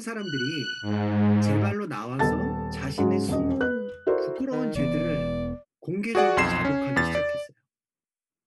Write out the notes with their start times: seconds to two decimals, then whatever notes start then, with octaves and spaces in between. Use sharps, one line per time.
0.17 F#6
0.81 G#2
2.19 D#1 B3 A4 A5 A6
2.98 G#2 C#3 F#3 G#3
3.29 E1 F2 D#5
3.61 B4 F#6
4.07 E4 F#4 A4 A#4 C5 D5
4.52 D#3
4.75 E1 E2 B3 D5
6.15 F#4 G#4 D5 F#5
6.37 B1 F2 C6 G#6 C7 E7
6.65 C#4
6.96 E2 A6
7.15 D5